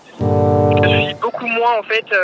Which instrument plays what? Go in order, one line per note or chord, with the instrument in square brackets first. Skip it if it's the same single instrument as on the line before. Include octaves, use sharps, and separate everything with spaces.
[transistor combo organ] G2 A#2 [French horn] D3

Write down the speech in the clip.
je suis beaucoup moins en fait